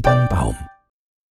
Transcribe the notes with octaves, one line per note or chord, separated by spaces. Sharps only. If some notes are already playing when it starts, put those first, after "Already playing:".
D5 G5